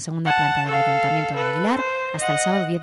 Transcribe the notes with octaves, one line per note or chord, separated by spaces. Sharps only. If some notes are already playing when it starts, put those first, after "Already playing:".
F#5 A5
A4 F5
A4 B4
C5
D#5 F#5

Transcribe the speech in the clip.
segunda planta del Ayuntamiento de Aguilar hasta el sábado 10